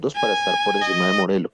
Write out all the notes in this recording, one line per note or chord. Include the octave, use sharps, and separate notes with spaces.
G#5
D#5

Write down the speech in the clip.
dos para estar por encima de Morelo.